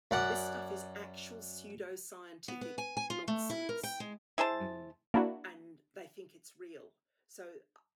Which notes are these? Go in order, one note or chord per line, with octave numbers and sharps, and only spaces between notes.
F#2 D5 F#5
B3
B3
G#5
G#5
F4
A3
E4
A#4
G5
G#3
E4 G#4 C5 A5
A#3 D4 E4 F#4